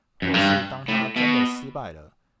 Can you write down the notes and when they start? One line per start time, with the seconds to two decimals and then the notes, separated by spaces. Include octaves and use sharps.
0.22 F#2
0.34 G2
0.89 A2
1.16 B2